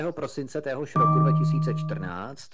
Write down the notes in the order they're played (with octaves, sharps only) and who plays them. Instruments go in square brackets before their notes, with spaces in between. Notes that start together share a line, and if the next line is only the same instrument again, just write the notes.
[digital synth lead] D#3 [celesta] D6